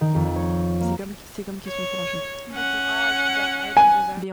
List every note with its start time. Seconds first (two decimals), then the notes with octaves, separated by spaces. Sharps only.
0.01 D#3
0.15 F2
0.36 C#5
0.81 A#3
1.67 C#5
2.51 C#4 F#5
3.77 G#5